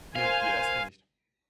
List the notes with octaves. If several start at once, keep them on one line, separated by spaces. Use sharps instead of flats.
A#4 C5 F5 G#5